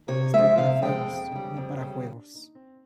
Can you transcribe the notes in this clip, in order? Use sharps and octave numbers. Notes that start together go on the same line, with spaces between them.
C3 C#5
F3 G#3 E5
C3 F5
F3 G#3 G5
F2
C#3 G3
F2
C#3 G3